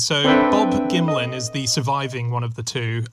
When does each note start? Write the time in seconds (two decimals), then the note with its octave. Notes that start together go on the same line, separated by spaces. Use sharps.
0.25 C4 D4 A4 B4 E5 G5
1.08 D#5